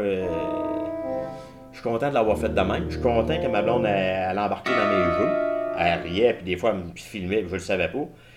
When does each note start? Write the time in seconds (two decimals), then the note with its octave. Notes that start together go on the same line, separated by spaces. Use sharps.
0.21 F2 D#4 E4
1.04 G1 C4
2.26 D#2 A#2
3.22 F3
3.61 F#1
4.66 D4 F4 F#4 D#5 E5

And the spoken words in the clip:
Euh, je suis content de l'avoir fait de même. Je suis content que ma blonde elle, embarqué dans mes jeux. Elle riait, puis des fois, elle me filmait, je le savais pas.